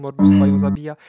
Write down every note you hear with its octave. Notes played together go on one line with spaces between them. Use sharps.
G2